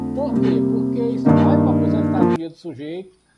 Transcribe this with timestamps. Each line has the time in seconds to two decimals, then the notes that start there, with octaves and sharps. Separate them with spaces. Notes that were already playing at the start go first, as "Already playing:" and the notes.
Already playing: F2 D3 A3
0.31 C3 G3 A#3
1.25 G2 D#3 A#3 D#4
2.18 F3 A#3